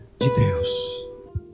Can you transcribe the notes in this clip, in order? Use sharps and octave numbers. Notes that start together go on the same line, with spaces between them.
B4